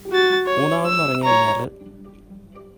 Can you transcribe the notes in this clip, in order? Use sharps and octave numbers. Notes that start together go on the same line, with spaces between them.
F#4 A6
C#5
E6
C#5 A#5